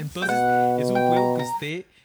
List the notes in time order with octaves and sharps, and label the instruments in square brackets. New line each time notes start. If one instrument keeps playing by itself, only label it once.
[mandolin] G5
[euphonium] B2 [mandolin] F#5
[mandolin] G5
A#5
A#5